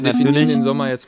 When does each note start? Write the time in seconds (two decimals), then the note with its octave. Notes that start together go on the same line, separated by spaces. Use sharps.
0.14 B3
0.27 D4
0.41 B3
0.55 A#3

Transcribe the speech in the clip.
definieren natürlich. den Sommer jetzt